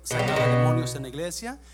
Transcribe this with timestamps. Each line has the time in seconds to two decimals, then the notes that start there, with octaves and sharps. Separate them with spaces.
0.11 B2
0.19 G3
0.28 C3
0.36 B2